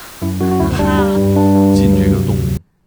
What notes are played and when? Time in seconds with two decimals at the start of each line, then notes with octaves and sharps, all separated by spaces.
0.22 F#2 E4
0.41 F#2 F#4
0.51 F#4
0.60 D2 E4
0.79 G3 D4
0.98 G3
1.16 G2
1.36 G2 D4
1.55 G2
1.74 D2
1.93 F#3
2.12 C3
2.31 D2